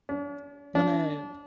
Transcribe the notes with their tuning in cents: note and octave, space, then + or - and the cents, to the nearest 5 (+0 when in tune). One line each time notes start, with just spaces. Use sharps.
D4 -45
D4 -25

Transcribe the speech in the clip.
men jeg